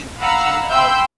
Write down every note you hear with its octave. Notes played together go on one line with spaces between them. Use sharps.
F5 F#5 A#5 B5 E6
G5 B5 C6 E6 G6